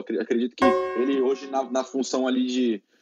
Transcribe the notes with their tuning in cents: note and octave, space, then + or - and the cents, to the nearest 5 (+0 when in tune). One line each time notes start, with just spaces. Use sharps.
F#4 +15 C#5 -45 C6 +0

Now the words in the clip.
Acredito que ele hoje na, na função ali de